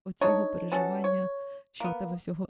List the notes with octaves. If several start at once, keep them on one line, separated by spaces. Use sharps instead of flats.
D4 D#4 A4 C#5
B3 C#4 F#4 A4
C#5
A#3 B3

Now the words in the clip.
оцього переживання, що у тебе всього